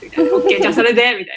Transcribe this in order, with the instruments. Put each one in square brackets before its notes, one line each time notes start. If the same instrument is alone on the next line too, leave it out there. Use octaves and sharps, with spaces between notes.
[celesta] B4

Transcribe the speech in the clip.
みたいな。OK じゃあそれで